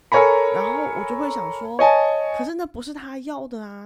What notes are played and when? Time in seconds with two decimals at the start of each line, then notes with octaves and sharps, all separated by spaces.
0.12 A4 A#4 C#5 G#5 A#5 B5
1.79 C#5 D#5 G#5 A5